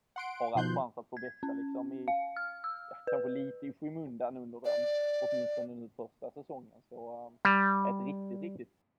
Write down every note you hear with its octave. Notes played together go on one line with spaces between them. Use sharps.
F#5 C6 D7
B2 D#3 F3 C6 F#6 G6
G#6
C#4
F5
F6
E6
B4
D5
G3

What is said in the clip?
har all chans att få växa liksom i, ja, kanske lite i skymundan under den, åtminstone nu första säsongen. Så ehm, ett riktigt, riktigt